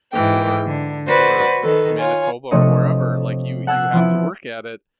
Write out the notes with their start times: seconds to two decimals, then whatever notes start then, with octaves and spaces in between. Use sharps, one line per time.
0.13 G#2 E3 G5
0.65 D3
1.07 F#4 B4 C5 D5 F#5
1.63 D#3 A4 B4
1.97 F4 C#5 G#5
2.51 C3 F3 A3 D4 C#5 D#5
3.67 F#5 A5 E6 F#6 G#6
3.93 F3 B3 E4